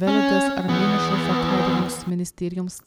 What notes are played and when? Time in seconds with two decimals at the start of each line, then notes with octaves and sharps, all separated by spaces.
0.07 C#4
0.69 E2 B3